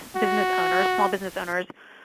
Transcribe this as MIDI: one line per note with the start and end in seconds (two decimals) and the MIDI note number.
0.16 1.12 66